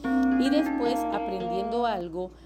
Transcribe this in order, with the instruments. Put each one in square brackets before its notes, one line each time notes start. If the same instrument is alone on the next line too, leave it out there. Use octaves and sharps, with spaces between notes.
[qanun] A#3 [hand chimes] C4
[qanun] G#4
[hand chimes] C#4
[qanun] G#4
[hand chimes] D#4
[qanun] A#3
A#3
A#3